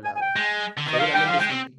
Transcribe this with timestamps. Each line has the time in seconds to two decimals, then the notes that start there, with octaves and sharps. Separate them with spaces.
0.05 G#5
0.15 G#5
0.21 G5
0.36 G#3
0.77 D3
0.87 D#3
0.93 D#5
0.98 F3 F5
1.14 G3 G5
1.26 F3 F5
1.39 G#3 G5
1.49 C4